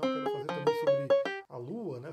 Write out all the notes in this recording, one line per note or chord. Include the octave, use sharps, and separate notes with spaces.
C4
G#4
F3
A#4
C#5
C#5
G4